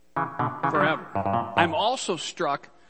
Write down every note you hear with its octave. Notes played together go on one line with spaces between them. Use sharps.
C#3 E3
B2 D3
C#3 E3
G3
D3 F#3
G2
G2
A#2
G2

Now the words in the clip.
forever. I'm also struck